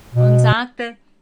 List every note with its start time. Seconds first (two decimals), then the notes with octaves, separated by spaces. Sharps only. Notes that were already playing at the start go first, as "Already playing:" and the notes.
0.14 B2